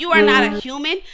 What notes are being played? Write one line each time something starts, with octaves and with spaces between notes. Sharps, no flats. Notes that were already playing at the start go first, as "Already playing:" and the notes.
G#3 D4 G#4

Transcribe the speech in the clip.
You are not a human.